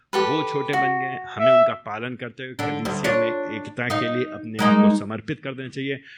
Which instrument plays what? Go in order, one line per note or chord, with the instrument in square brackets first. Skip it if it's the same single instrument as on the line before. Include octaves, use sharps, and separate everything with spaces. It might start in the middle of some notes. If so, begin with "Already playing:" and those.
[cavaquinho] G4 A4 B4
F#4
[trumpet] E5
[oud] D3 D4
D2 G3
D4 F4 C#5
D#4 F5
G#3 A#3 D#4